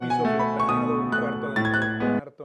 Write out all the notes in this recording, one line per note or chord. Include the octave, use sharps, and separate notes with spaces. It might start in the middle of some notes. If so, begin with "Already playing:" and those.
Already playing: B2 F#5
G#5
A3
B5
C#6
B2 D#6
A3 F#6
A2 A6
G#6
F#6
G#6
G#3 B3